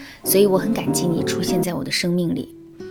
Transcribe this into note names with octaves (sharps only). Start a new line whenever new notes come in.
D3 G3 C4 D#4 F#4
F#2 D3 A3 C4
D3 G3 A#3 D#4 G4
A2 G3 C4 F#4 A4
F#3 A#3 D#4